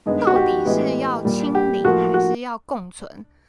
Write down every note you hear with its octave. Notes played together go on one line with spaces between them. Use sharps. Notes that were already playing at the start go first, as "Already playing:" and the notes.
G2 D#3 G#3 B3
F#4
G4
A2 E3 G#3 B3
A#2 G3 A#3
G4
A2 F3 A#3 F#4
F#4